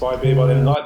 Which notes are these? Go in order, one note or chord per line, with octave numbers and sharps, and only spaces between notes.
C#3